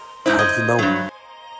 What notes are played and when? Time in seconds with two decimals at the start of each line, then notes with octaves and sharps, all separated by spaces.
0.26 G#2 D#4 E4 C5 G6
0.39 D#5 G#6
0.79 G2 F#3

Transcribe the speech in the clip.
claro que não.